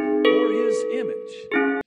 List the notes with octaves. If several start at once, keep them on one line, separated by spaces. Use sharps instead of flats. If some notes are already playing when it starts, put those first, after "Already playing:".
Already playing: C4 D#4 G#4
A4 B4
C#4 E4 G#4